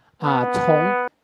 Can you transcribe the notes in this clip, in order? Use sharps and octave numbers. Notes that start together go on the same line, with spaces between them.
B3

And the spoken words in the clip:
啊，从